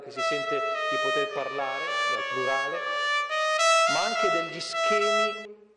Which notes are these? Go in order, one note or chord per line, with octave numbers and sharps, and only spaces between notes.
E5
E5
D#5
D5
C#5
D5
C#5
D5
D#5
E5
F5
E5
E5
E5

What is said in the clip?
che si sente di poter parlare, e al plurale, ma anche degli schemi